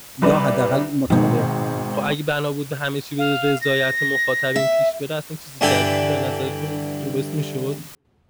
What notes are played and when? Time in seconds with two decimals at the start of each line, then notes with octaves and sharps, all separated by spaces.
0.22 C2 B4 D5
1.10 G#1 G#2 B2 D#3
3.18 F5
3.61 A#6
4.56 E5
5.61 G2 D3 E3 D4 E4 G4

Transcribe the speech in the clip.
یا حداقل مطالعه کنن. خب اگه بنا بود به همه چی به رضایت مخاطبین پیش بره اصلا چیز جدیدی به نظرتون درست می‌شد؟